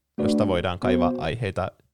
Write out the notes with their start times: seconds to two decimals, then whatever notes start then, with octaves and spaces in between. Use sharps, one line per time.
0.18 A3 D4 F#4 B4 D5
0.83 B3 F#4 C5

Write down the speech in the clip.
josta voidaan kaivaa aiheita,